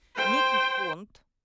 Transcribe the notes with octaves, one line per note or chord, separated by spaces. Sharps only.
C5 G5